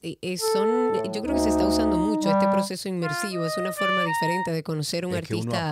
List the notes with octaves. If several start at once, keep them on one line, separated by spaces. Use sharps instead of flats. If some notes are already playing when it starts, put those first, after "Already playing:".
A4
A2
D2 D#4
G3
F4
D#5
D5
A#5